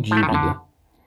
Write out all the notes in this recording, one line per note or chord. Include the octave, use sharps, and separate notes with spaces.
F3
A3
D#3
A2
D3